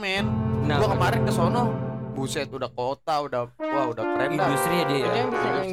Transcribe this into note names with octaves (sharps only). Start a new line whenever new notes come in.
A#1 F#2 C3 A3
D#4
D4 F4
D#2 A#2 A#3 G4 B4 C5
D3 G#3
C#2 D3 F4 F#4 G#4